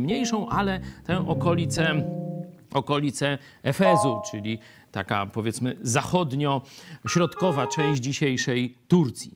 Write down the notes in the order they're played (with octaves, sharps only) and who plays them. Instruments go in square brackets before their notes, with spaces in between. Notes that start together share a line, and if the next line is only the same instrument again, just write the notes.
[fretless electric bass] A#3
C2
G2 D#3 F#3
G#2 C#3 C4
D#3 F3 F#3
[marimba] D#5 E5 G#5 C6
[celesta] D#6 F6 E7
[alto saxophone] G#4 [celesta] D6
[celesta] A#5
[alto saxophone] G#4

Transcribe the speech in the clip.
mniejszą, ale tę okolicę okolice Efezu, czyli taka powiedzmy zachodnio-środkowa część dzisiejszej Turcji.